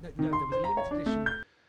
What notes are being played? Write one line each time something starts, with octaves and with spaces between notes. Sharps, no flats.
D#3
C6
C5
A#5
C#5
D4
A3
G6